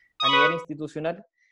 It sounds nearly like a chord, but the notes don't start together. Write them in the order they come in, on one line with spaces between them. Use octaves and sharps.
D#6 C#6 B5 B4